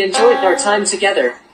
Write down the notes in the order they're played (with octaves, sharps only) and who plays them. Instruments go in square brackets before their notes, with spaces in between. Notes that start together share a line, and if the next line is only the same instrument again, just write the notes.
[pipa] C4 C#4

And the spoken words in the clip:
enjoyed our time together.